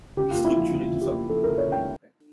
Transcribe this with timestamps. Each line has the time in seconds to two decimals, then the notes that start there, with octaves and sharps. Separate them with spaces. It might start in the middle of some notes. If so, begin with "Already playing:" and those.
0.17 C#3 G4
0.31 A#3 F4
0.45 E4
0.55 F3 F4
0.73 C#3 F4
0.92 C#3
1.01 G4
1.11 A#3
1.29 F3 A4
1.43 C#3 A#4
1.58 C#5
1.67 C#3 G5